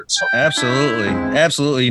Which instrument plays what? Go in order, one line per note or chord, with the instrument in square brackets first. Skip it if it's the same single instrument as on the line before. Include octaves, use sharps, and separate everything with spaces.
[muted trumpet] G5
[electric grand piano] D4 [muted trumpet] E4
[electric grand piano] C#2 G#3 C4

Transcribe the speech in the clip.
it so Absolutely. Absolutely.